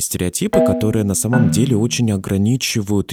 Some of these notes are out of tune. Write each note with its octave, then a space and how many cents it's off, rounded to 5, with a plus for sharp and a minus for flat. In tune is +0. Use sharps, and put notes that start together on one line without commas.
B3 -5 B4 -45 E5 -40
D#3 +0 F#3 +10 A#3 +0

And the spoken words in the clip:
стереотипы, которые на самом деле очень ограничивают